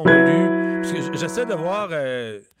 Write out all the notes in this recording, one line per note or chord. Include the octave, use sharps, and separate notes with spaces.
F#3 E4 B4 G#6